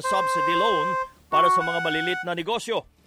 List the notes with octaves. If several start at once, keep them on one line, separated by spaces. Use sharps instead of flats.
C5
F#4
F#5